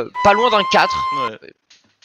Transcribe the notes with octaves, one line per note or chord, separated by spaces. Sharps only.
B5
C6
C6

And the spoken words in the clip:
pas loin d'un 4.